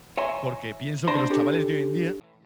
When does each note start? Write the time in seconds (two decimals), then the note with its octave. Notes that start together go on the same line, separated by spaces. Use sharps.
0.17 C#5 E5 G#5 A#5 C6
1.07 D4 C5 D5 A5 A#5 C6
1.30 C#4 D4 G4 A4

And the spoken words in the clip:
porque pienso que los chavales de hoy en día